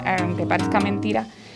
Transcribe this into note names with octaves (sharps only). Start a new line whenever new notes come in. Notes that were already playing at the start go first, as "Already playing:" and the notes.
Already playing: B2
G#2
F#2
G#2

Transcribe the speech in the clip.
aunque parezca mentira,